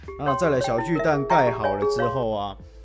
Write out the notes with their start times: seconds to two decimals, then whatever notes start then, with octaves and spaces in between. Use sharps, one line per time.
0.08 G4
0.26 C#5 G5 C6
0.44 G4
0.61 C#5 G5
0.78 E4
0.96 A#4 E5
1.13 G#4
1.30 E5 G5 A#5 C#6
1.47 G4
1.64 C#5 E5 G#5
1.82 G#4
1.99 C#5 F5 C6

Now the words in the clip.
那再来小巨蛋盖好了之后啊，